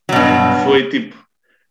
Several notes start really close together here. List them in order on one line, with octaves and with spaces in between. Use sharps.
F#3 B2 G2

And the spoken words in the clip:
foi tipo.